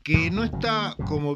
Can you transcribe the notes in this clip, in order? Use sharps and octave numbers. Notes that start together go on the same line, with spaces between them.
F2 A2 F3 F#3
D#2 B2
G1 C#3 F#3
D#3 A#3
D#1 F#2 A2 C3